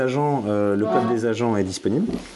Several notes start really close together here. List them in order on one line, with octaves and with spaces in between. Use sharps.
A3 F#3 F#4 A#3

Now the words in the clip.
agents, euh, le code des agents est disponible.